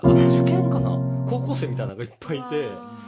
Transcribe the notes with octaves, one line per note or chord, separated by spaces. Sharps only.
C3 F3 A#3 C#4 F4